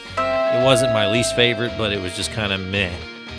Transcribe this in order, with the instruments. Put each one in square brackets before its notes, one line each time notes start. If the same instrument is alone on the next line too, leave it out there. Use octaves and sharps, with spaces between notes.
[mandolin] C4 E5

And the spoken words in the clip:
it wasn't my least favorite. But it was just kind of meh.